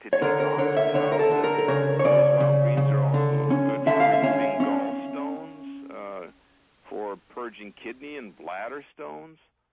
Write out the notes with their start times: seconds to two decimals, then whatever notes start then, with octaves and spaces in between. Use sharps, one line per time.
0.13 C#5
0.22 D3 A#4
0.40 A#4
0.58 D3 C#5
0.77 E5
0.94 D3 C#5
1.12 A#4
1.19 A4
1.31 D3
1.44 A#4
1.59 A#4
1.68 C#3 C#5
1.99 C#5
2.04 C#3 D5
2.40 C#3
2.77 C#3
3.14 D3
3.50 C#4
3.87 D3 E5
4.00 F5
4.13 E5
4.24 C#4
4.60 C#4